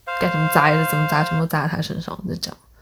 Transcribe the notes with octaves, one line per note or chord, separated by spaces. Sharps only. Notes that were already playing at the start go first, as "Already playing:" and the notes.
C5 F5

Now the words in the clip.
该怎么砸也是怎么砸，全部砸在他身上，就这样。